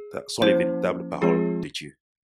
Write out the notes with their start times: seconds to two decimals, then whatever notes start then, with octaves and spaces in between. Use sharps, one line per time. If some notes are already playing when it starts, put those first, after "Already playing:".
Already playing: G#4
0.41 F3 A#3 C#4 E4 C5
1.22 F3 G#3 C4 F4 G#4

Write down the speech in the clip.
sont les véritables paroles de Dieu.